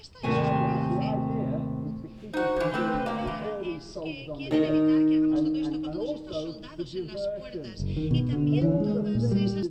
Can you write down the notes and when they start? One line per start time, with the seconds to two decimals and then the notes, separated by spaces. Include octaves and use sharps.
0.23 D#2 A2 C3 A3 C4 G#5
2.33 D#4 F#4 C5
2.56 D3 E3
2.74 A3 C4 A4 B4
3.06 D3 A#3
3.27 E3
4.51 D#3 D#4 A#4
7.80 F#1
7.97 D#3
8.11 B2
8.32 D3
8.61 E3
8.80 G#3
9.15 A#2
9.32 G3